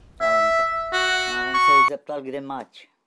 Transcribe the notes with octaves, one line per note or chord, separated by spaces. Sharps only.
E5
F#4
C#6